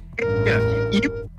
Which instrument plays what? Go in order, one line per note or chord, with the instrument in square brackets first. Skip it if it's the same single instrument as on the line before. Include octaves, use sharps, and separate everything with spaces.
[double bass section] A1 G2 [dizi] A#4